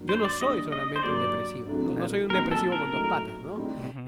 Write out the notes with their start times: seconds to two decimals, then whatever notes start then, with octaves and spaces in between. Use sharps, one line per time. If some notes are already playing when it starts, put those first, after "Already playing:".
Already playing: G2 F#3 A#3
0.09 C5
0.25 D5
0.41 A#2 G3 D4 D#5
0.72 D#5
0.96 C5
1.03 G2 F#3 A#3 D4 D5
1.67 C2 C3 F#3 A3 D4
2.30 A#2 F#3 C4 D#4 A#4
2.51 A4
2.72 A#4
2.93 A2 F#3 A3 D#4
3.57 A2 G3 C4 D#4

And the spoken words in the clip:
Yo no soy solamente un depresivo, ¿no? Claro. No soy un depresivo con dos patas, ¿no? ah.